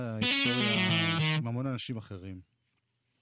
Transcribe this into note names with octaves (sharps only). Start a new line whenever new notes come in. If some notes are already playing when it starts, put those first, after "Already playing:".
B3
C#4
B3
G#3
F#3
E3
D#3